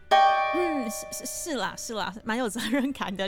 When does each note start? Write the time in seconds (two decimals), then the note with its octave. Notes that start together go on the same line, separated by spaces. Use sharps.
0.11 D5 D#5 G5 C#6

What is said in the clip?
嗯，是是是啦，是啦，蛮有责任感的。